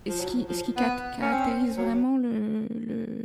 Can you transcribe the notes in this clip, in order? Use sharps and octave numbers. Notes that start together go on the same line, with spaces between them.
F3
F#3
F3
B3
C#4
C4
F#3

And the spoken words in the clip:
Et ce qui, ce qui cat- caractérise vraiment le, le,